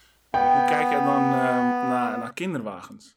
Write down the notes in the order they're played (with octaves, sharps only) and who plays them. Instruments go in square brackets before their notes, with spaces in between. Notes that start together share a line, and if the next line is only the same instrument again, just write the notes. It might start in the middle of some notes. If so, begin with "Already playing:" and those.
[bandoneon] B3 [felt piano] G5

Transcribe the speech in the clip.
hoe kijk jij dan ehm, naar, naar kinderwagens?